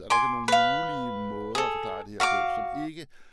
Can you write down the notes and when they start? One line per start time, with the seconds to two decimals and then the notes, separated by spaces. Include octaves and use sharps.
0.10 G#5 C6 D6
0.48 B4 F5
1.55 G#4 A4
2.20 F#4 F5 A#5 D6